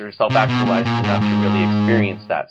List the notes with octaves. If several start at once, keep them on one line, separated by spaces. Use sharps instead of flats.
C3
B2
A#2
A#2
G#2
G#2